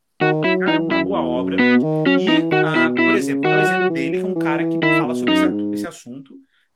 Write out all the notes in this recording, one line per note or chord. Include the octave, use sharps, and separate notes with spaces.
D#3 F#4
F#3 E4
E3 D#4
F#2 E4
E2
F#2
B2 B3
D#3
F#3 C#4
E3 D#4
D#3 F#4
B2 E4
B2 E4
C#3
D#3 F#4
F#3
F#3
E3
F#3
E3
E3
D#3 E4
B2
F#2 D#4
G#2